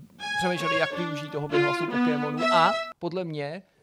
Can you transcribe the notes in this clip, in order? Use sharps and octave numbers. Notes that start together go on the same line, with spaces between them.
G#5
C#5
D4
F4
B3
E5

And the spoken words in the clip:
přemýšleli, jak využít toho vyhlasu Pokémonů a podle mě